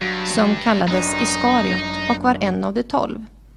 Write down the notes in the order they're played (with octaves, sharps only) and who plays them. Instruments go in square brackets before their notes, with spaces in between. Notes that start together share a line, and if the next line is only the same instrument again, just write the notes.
[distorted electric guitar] G2 [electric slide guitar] F#3
[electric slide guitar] F#2 D4 [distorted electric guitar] D#4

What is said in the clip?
som kallades Iskariot och var en av de tolv.